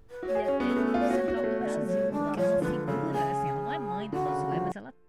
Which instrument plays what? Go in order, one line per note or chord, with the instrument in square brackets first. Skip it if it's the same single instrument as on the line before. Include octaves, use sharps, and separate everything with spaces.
[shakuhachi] B4
[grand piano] F#4 [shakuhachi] C#5
[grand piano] G#4
[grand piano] C#4 [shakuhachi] C#5
[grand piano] B3 [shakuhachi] B4
[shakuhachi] A4
[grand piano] A3 [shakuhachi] B4
[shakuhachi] A4
[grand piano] F4
[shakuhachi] D5
[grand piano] F#4 [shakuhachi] C#5
[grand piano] F#4
[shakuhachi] D5
[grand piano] A3 [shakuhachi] C#5
[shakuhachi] F#5
D5
C#5
[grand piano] G#3 [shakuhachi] D4
[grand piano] F3 [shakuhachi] C#5
[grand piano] D3 [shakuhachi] B4
[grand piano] C#3 [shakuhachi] A4
[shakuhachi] G#4
[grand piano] D3 [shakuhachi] F#4
[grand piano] C#3
F3